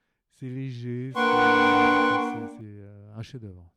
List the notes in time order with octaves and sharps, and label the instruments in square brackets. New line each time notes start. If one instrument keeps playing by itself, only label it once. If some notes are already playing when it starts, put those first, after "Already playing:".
[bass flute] A#3 [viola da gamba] D4 [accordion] B4 C6 C#6 [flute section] F#5 G5